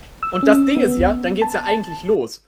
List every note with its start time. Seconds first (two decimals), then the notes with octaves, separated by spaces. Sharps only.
0.23 E6
0.43 C#4
0.77 B3
1.42 A5